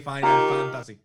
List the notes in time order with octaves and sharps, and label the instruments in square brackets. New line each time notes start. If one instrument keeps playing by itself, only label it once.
[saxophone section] D#3 G4 [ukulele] F4 A#5